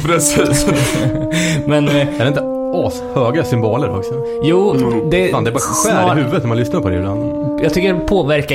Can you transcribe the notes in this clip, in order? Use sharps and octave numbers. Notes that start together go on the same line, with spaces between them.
D4
D#4
D4
C4
B3
A#3
A#3
A#3
D#4
D4
D4
D#4